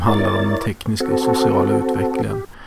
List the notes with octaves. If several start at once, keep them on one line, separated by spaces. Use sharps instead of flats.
E4 A#4 C#5 D5 A6
C4 F#4 A4
G4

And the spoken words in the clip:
handlar om den tekniska och sociala utvecklingen.